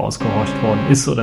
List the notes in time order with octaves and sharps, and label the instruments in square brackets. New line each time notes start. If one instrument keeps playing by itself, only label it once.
[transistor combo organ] C#3 G3 C4 C#4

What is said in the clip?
ausgehorcht worden ist oder